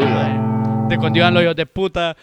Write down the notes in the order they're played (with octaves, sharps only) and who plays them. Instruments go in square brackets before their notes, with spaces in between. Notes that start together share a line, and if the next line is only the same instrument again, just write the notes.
[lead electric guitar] A2 C3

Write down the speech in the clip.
tensión, maje. De cuando iban los hijos de puta.